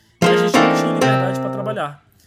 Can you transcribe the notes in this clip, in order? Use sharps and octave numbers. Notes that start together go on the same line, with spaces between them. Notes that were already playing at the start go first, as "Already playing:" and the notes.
F3 G#3 A#3
E3 A3 A#3 C4 D4 D#4
C3 C4 A#4